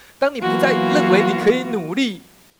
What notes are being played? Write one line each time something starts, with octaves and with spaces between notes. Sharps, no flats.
E3 F#3 A#3 B3 F4 F#4